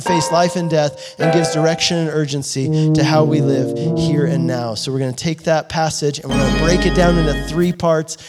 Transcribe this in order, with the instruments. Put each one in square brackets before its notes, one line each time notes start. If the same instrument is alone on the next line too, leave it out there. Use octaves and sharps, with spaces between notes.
[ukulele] C5 A#5
B4 C#5 E5 G5
[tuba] D#3
[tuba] A#2 [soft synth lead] C#3
[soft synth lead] E3
[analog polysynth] G1 D#5 G#6 [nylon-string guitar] C#3 G#3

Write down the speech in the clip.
face life and death and gives direction and urgency to how we live here and now. So, we're going to take that passage and we're going to break it down into three parts